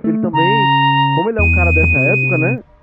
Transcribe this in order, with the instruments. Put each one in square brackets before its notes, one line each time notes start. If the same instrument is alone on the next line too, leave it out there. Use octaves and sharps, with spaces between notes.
[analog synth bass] A3
[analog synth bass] C#3 [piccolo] A#5
[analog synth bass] E2 [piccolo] D#7
[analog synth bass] C3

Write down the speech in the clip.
Que ele também, como ele é um cara dessa época, né?